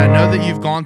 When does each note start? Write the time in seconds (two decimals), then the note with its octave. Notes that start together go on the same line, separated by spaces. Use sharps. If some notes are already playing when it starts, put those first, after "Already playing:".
Already playing: G#2 D#3